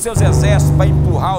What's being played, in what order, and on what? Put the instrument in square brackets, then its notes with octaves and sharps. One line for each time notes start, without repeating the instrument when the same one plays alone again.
[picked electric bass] D2 G2 B2 D3